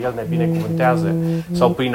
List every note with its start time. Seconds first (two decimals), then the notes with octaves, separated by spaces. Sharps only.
0.24 E3
0.65 E3
1.48 F3